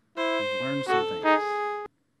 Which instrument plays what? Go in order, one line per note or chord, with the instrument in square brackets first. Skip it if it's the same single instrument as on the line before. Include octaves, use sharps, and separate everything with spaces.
[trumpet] E4 [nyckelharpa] C5
[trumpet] F#4 [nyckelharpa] A4
[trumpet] D#4 [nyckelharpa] G#4